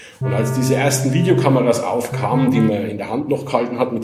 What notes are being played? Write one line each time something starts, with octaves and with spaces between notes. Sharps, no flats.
C3
C3
D3
D3